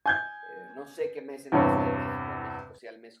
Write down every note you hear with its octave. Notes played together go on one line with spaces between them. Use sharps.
G#5 G6 G#6
E2 G2 C3 C#5